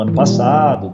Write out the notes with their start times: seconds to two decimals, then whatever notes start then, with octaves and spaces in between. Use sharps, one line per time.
0.08 E3
0.14 D#3
0.20 G3
0.26 A#2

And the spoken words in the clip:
ano passado.